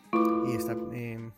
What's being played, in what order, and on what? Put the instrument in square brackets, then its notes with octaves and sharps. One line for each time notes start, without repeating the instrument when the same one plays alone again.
[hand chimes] A3 [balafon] E4 D6 [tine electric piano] F4 B4